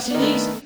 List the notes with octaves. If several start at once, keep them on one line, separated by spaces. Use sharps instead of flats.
D#3 A3 B3 D4